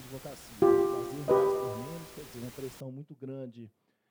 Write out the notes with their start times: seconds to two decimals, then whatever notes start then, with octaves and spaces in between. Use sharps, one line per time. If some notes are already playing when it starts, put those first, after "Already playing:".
0.62 F4 G4
1.28 G4 B4 D#5